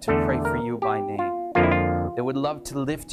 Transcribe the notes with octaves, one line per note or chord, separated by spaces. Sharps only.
E2 D3 A3 A4
A#4
G4
F4
F2 D3 F3 A#3 F4
E4
F4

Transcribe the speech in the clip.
to pray for you by name that would love to lift